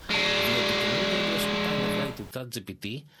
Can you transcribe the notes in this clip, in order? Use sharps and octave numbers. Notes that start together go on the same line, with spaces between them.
G#3 D4